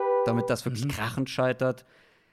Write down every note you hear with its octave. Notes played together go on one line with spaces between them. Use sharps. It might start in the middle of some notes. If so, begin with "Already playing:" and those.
Already playing: G4 B4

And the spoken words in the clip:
damit das wirklich krachend scheitert.